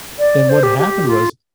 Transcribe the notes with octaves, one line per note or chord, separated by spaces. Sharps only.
D5
C5
G4
G4
F4